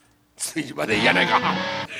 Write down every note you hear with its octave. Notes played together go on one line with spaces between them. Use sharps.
E2 A#2
F3
B3
F#2 D#3
G2 C#5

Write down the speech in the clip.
炊事場で嫌ないか